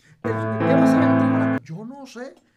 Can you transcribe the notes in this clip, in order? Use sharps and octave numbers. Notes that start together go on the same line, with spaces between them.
A2
E3 A3 C4
A2